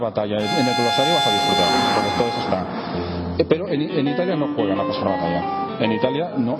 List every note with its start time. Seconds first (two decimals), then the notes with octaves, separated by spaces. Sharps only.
0.42 F5 G#5
2.94 F2
3.68 A2
3.90 F#3
4.06 B3
4.30 D3
4.59 D3
4.76 C5
5.08 C#4
5.25 C#4
5.42 G4
5.69 A3
5.84 A#4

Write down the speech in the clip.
batalla. En el glosario vas a disfrutar, porque todo eso está. Eh, Pero en, Italia no juegan a pasar batalla. En Italia no.